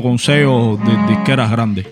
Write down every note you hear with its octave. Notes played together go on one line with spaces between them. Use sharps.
A2 F3 G#3
C#3 F#3 G#3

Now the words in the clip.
con sellos de disqueras grandes.